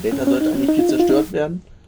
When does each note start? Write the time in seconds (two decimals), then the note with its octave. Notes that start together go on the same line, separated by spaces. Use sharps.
0.12 C#4
0.27 C#4
0.41 D#4
0.55 C#4
0.68 D#4
0.79 F4
0.89 D#4
1.00 F4
1.09 D#4